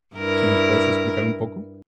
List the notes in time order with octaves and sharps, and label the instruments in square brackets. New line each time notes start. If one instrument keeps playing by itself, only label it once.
[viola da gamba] G2 E4 A#4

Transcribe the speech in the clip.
si nos puedes explicar un poco.